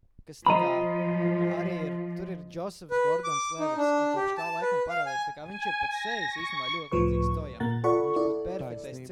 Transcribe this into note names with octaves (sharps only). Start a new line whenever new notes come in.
F3 D#5 A#5 B5
B4
D6
D#4
D4
G4
A5
B4
F5
G#5
G#5
A#6
C#6
C#2 A2 F3 B4 C#6
A#2 A#3 F#5 A#5 A6
F4 A4 D5 F#5 B5 C#6
E4 A4 D5